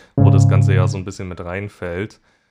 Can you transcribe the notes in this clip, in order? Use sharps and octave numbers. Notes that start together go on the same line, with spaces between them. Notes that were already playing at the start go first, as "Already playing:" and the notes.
G#2 C#3